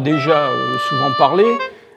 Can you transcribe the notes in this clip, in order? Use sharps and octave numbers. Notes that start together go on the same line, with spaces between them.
E5
D5
C#5
C5